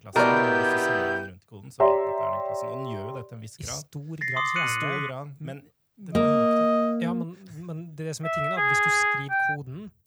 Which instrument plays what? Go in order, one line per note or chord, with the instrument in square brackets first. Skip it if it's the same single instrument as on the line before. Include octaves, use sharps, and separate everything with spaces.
[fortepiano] B2 D5 [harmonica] B3 E4 G4 [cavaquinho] A#4 [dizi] G6
[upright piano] G4 C#5 D5 E5 A#5 C6
[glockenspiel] A6 A#6 C7
C6 D6 D#6 C7
F#6 C#7 D#7 F#7
B6
[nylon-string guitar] A#3 [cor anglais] D#5
[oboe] E5
G#4
G5